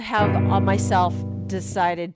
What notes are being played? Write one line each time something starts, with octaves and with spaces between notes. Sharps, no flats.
G2 B2 D#3 G3 B3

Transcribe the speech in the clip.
have uh, myself decided